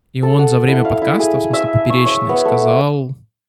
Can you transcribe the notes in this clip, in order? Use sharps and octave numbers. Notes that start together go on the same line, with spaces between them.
A4
F#5
E4
F5
E4
G#4
E5
C#6
C#5
B3
A3